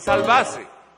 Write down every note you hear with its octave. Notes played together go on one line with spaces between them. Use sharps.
C#5
D#4
D#5
G#4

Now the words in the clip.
salvase.